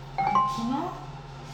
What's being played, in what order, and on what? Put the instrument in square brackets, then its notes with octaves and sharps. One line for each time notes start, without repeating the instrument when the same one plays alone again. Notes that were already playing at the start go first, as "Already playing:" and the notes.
[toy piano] G5
G#5
C6